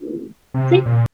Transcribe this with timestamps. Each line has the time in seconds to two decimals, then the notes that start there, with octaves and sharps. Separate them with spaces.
0.54 C3
0.86 A#2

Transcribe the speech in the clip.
Sí,